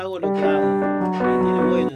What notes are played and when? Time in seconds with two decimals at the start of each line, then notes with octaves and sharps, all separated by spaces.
0.23 G3
0.42 D4 G4
0.62 G3
0.82 D4 G4
1.00 F#3
1.20 B3 F#4
1.40 F#3
1.59 B3 F#4